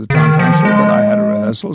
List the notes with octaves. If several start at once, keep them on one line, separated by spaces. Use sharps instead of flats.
C#3
D#3
F3
G#3